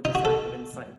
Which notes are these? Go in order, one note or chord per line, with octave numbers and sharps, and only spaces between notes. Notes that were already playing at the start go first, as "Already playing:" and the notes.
D#4
F#4
A4